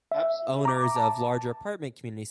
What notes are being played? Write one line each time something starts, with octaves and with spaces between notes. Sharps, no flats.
E5
A#5 D6
A5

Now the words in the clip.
Absolutely. owners of larger apartment communities.